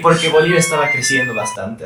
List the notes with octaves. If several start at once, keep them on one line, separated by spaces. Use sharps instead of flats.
G7
G6
C#6
A#5
C7
A6
D#7
B5